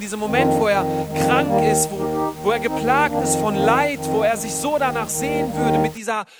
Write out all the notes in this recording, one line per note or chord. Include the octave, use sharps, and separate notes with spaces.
F2 D#3 G#3 C4
D4 F4
A#3 D4
F2 D#3 G#3
F2 D#3 G#3
G3 A#3
G#3 C4
D#2 D#3 G3 A#3
D#2 D#3 G#3
D#4 G4
D#4 G4
D#2 D#3
D#2 D#3 C4 D#4
F2 D#3 A#3 D4
F2 D#3 G#3 C4
G3 A#3
F2 D#3
C4
A#3
F2 D#3 G#3
D#2 G#3
D#3
G#3
D#2 D#3 G#3
G#3
G3
D#2 D#3 G3 A#3
D4
G#3 C4
A#3 D4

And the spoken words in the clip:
diesem Moment, wo er krank ist, wo, wo er geplagt ist von Leid, wo er sich so danach sehen würde, mit dieser,